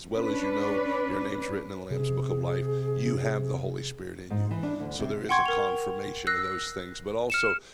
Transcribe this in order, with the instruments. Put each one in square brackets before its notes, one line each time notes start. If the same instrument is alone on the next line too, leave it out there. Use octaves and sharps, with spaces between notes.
[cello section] C#4 D4 B4
[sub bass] C3 [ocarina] G#4
[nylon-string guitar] G#2
E3
D4
D2
C3
[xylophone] F#5 G5 C6 C#6 G#6
A#4 F7
E6 F#6 A#6 C7
F6 C#7 E7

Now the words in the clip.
As well as you know your name's written in the Lamb's Book of Life, you have the Holy Spirit in you. So there is a confirmation of those things. But also,